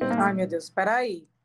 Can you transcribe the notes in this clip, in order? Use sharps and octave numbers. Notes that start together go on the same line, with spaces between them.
A#2 G3 B3 C4 D#4
A#3
A3